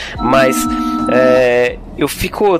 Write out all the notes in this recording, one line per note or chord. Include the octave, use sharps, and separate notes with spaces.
A#3 B3 D#4 E6